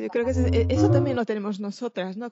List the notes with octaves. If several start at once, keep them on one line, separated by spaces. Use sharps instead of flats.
F2
G#2
A#2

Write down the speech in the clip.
yo creo que ese- eso también lo tenemos nosotras, ¿no?